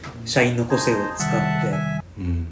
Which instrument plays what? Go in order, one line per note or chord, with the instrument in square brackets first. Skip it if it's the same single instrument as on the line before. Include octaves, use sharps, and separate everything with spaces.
[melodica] D#4 C5 [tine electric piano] G#5 A5 G#6
[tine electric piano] C3 D#3 G3 [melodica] E5 F#5 A5
[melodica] E5 G#5